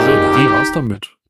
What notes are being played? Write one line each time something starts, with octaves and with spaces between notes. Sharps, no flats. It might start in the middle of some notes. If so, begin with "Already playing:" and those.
Already playing: A#2 G#3 D#4 G4